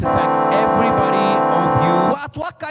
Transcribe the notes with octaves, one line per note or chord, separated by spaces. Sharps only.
D3 E3 A3 C4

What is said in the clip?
to thank everybody of you. واتوقع